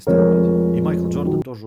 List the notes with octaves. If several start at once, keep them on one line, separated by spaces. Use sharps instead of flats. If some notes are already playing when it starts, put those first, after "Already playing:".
F1 F2 F3 G#3 A#4 C#5
D#3 F#3